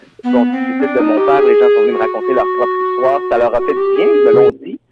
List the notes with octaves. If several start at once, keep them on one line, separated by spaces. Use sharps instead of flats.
B3
C4
D4
D#4
G4
G#4
F#4
F#4
F#4
G4
G#4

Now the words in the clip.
bon du suicide de mon père. Les gens sont venus me raconter leur propre histoire. Ça leur a fait du bien, ils me l'ont dit.